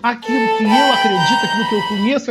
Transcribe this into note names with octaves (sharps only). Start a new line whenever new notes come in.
A4
G5 B5
A#5 G6
B5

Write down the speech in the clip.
aquilo que eu acredito, aquilo que eu conheço,